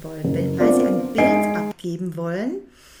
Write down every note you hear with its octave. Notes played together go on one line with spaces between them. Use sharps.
F#1
B3 C4 D4 F4 A#4 D5
G#3 D#4 D#5 G#5 C7 D7